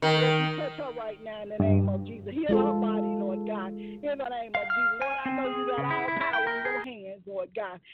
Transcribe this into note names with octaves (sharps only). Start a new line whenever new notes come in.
D#3
G2
G#3 F4 A4
F5
F6
G#5
C4
G#4
C#3
E4
E4
E4
G5
A#4
G#4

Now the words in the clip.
Lord, you touch her right now in the name of Jesus. Heal her body, Lord God, in the name of Jesus. Lord, I know you got all power in your hands, Lord God.